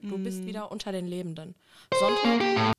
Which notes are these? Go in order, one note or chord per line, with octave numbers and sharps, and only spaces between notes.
C5
G#4
A#3
G4
A2